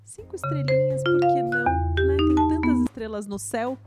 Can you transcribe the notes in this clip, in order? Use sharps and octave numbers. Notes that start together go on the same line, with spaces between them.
C#3
C5
F4
F5
F#6
E2
G4
D#4
A5
B3